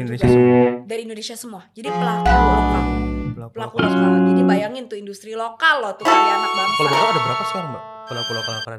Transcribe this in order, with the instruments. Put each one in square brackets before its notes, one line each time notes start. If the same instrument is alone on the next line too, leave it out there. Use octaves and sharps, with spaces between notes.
[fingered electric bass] B2
[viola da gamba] F3 [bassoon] G#4
[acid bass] B1 [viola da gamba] A2 D4 [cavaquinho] F#5 B5
[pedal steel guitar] F#3 C#4 F4 C6 F6
[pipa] E4 F#4 A4 [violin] C#6 F6
[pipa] A3 A#4
[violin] G6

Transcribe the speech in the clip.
juga. Indonesia semua. dari Indonesia semua. Jadi pelaku Oke, lokal, Pelaku, pelaku lokal. semua. Jadi bayangin tuh industri lokal loh tuh karya anak bangsa. kalau bertahu ada berapa sekarang Mbak? Pelaku lokal karena